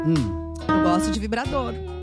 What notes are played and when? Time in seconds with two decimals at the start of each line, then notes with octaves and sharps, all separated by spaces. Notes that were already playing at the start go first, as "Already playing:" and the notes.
Already playing: E4
0.69 D#4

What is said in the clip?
Hum. Eu gosto de vibrador.